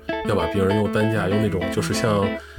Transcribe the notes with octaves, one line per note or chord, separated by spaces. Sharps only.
E4 A4
A3
E4 A4
A3
E4 A4
A3
E4 A4
E3
A3 C4 E4
E3
A3 C4 E4
E3
A3 C4 E4
E3
A3 C4 E4